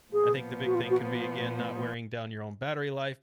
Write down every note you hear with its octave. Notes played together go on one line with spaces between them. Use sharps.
A#2 F3 B3 G#4
F#4
F4
F#4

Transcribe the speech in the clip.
I think the big thing could be, again, not wearing down your own battery life,